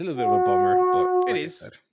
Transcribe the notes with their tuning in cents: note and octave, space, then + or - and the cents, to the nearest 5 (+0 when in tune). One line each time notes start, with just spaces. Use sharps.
F#4 -25